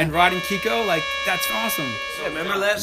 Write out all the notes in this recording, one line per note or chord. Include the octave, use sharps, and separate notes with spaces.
C#5 D5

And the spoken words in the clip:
and riding Keyko, like that's awesome. So, yeah, remember last